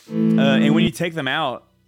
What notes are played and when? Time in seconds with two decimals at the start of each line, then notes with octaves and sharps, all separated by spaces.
0.09 E3 A3
0.54 E3 A3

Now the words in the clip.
Uh, and when you take them out,